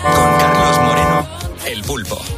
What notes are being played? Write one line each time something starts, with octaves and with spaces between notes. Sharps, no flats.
E2 D3 E3 D5 F#5 C6